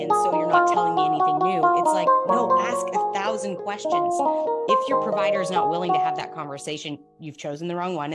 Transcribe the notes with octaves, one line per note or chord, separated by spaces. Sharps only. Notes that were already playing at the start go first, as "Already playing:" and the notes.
Already playing: A#2 F#3 A#3
G#4
D#4
F4
G#4
F#4
F#4
F#4
F4
D#4
C5
A#2 F#3 A#3 C#5
C5
C#5
G#4
C5
G#4
D#4
F4
C#4
D#4
A#4
C5
D#3 G#3 C5
D#5
C#5
G#4
F#4